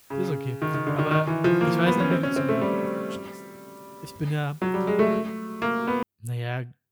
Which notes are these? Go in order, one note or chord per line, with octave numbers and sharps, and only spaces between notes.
C#3
D#3
D#3
D3
D#3
D#3
E3
F3
A#3
B3
C#4
C4
C#4
C4
A3
G3
F#3
G3
G#3
A3
A#3
B3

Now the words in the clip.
Ist okay. Aber ich weiß nicht, wie du zum Möbelaufbau stehst. Ich bin ja, naja,